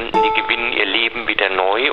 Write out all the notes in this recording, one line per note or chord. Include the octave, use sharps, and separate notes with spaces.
A4